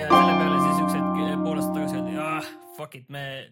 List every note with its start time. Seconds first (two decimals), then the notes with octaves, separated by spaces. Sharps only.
0.10 F#2 D#4 F4 G5 C6 D6